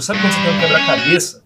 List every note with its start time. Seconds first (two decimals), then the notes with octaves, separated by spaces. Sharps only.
0.13 G2
0.60 C#4
0.77 C#4
0.98 F#4